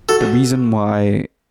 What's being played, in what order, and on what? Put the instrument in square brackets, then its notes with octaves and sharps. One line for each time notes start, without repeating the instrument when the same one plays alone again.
[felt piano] F#4 [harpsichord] A4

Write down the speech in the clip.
the reason why